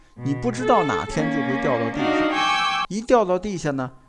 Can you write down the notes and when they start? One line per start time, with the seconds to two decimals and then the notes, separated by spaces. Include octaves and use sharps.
0.17 B2
0.60 A4
1.11 A#3 C#4
1.95 D4 D#4 F#4 F5 F#5
2.31 G5 G#5 C#6 D6 E6 G6